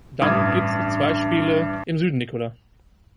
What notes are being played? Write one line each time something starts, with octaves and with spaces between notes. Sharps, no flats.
A1 G2 D6 D#6 G#6